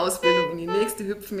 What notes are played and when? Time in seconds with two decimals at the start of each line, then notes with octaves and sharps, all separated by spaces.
0.23 B4
0.68 A4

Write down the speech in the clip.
Ausbildung in die nächste hüpfen,